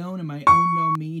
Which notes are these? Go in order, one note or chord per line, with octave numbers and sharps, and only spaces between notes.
C#6